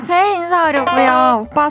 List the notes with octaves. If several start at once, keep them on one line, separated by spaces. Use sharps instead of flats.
E3
F4
B3
D#4